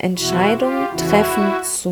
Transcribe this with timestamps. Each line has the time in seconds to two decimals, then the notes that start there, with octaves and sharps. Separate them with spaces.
0.16 E2 B2 E4 F#4
0.52 F4 G4
0.90 E2 C#3 E3 E4 F#4